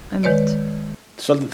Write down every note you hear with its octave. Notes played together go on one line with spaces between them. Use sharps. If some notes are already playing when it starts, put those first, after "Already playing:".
D#3 G#3 B4 C#5 D5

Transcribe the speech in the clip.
einmitt. Svolítið